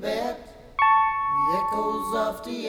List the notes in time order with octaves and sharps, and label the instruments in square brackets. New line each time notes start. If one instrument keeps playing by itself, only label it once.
[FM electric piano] A5 C#6